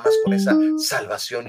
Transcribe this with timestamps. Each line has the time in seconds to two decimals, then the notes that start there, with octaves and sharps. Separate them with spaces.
0.06 A4
0.26 G3
0.51 D#4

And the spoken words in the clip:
más con esa salvación